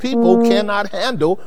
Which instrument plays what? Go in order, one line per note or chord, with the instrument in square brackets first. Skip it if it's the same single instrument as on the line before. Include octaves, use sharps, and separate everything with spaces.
[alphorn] A#3